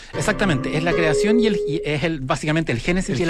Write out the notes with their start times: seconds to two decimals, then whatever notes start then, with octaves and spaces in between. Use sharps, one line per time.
0.13 C3 E3 G3
0.91 G#4 B4 C#5